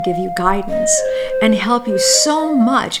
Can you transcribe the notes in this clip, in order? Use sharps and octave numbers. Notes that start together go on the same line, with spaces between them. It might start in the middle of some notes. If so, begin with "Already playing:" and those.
Already playing: F5
D#5
C5
C5
C5
D#5
D#5
F5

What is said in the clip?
give you guidance and help you so much